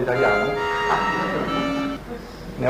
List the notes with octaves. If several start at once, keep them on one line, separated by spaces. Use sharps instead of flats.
C4 G#4 F5
E3 A#5
E6
C#4 A4 D5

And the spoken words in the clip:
italiano? Ne